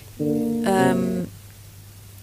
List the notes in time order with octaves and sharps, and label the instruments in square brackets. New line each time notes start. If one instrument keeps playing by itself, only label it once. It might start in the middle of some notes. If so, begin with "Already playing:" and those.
[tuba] D3 [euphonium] A#3
[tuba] C3